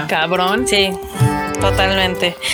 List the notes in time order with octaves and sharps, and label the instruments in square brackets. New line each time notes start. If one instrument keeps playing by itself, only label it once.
[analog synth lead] G4
[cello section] D3 A4 [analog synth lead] G3
[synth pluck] A#1 G2 [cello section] B4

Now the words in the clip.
ya. cabrón. Sí, totalmente.